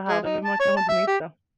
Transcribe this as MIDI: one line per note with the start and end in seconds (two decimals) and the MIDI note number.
0.08 0.18 56
0.24 0.37 63
0.44 0.55 81
0.60 0.74 73
0.76 0.84 81
0.88 1.06 76
1.07 1.17 67